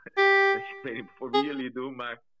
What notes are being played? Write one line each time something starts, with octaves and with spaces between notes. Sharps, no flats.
G4
G#4